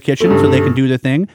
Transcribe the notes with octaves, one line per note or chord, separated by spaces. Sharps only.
G2 C#3 A3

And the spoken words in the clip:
kitchen so they can do their thing.